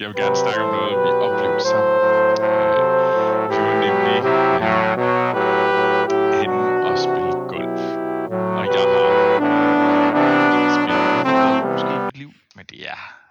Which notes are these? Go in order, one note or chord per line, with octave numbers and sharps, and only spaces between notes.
C3 F#3 G4 B4
A2 E3 A4 C5
B2 F#3 G4 B4
A2 F#3
A2 F#3 A4 C5
A2 F#3
A2 F#3 A4 C5
C3 F#3
A2 F#3
A2 E3 G4 B4
B2 F#3
C3 F#3 E4 G4
A2 F#3
B2 F#3
A2 F#3 G4 B4
A2 F#3
A2 F#3 E4 G4
B2 F#3 D4 F#4
C3 E3
C3 F#3
B2 F#3 E4 G4
B2 F#3
A2 F#3
B2 F#3 G4 B4
A2 F#3
A2 E3 B3 D4
A2 F#3
C3 E3 B3 D4
B2 F#3
A2 F#3 B3 D4
A2 F#3 A3 C4
C3 E3 G3 B3